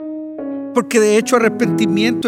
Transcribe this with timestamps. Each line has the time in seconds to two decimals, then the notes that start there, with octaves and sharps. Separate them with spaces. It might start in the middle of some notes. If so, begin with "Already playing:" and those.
Already playing: D#4
0.38 C#4
1.22 B3
1.43 G#3
1.63 E3